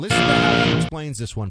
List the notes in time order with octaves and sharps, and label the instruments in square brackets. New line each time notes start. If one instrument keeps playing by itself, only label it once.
[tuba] A#1 [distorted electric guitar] E2 A#2 [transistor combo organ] F5